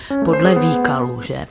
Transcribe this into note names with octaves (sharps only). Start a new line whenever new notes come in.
C#4
A3
C5
G#4
B3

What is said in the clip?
podle výkalu, že?